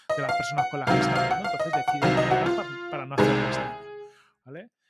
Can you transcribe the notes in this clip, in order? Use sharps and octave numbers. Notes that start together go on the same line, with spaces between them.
D#5
F5
F#5
C#2 C3 D#3 F#3 F5
F5
F5
F#5
F5
D#5
F#5
F#5
C2 C3 D#3 F#3 F5
D#5
F#4
F4
C2 C3 D#3 G#3 G#4